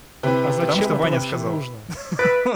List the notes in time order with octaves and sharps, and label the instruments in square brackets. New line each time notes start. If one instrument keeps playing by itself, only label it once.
[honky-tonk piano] C3 [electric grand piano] E4 B4
[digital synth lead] B4 [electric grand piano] E6 A6 [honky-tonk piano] D7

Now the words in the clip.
А зачем Потому что это Ваня сказал. нужно?